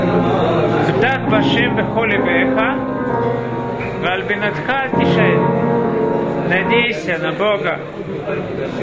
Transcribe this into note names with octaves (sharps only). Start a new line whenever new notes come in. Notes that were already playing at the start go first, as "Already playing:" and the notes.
Already playing: A#1 A#2 F3 C4
C#2 C3 E3 C#4
B3
C4
B3
B1 B2 A#3
G1 F#2 C#3 F3 A#3
A3
A#3
A#3
A3
A#3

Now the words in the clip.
«Так башем бехоли беха, вальбинатха тишен». Надейся на Бога